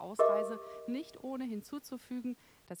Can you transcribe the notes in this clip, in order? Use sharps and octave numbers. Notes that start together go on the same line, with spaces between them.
G4 A#4 D#5 E5 D6